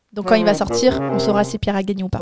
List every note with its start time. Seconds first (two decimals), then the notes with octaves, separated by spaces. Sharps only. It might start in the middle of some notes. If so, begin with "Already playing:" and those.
0.25 F#3
0.38 F3
0.49 D#3 C#4
0.69 A#2 F#4 A#4 C#5 G#5
0.89 C3 C#4
0.99 C#3
1.08 C3 F#4 A#4 C#5 G#5
1.28 F#4